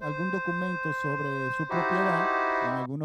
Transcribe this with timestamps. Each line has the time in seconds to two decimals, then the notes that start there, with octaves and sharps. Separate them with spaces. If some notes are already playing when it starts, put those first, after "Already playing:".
0.01 C5
1.70 D#4 E4 F#4 G4 C5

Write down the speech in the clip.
algún documento sobre su propiedad en alguna